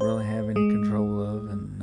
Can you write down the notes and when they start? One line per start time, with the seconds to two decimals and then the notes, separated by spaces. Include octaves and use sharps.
0.01 C5
0.56 G#3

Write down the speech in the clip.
really have any control of, and